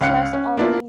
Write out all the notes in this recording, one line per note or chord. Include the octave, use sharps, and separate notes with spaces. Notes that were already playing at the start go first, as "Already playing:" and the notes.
C#2 C#4 F5 F#6 C#7
C#4
A#3 B3 D4 E4 F4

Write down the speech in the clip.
slash all in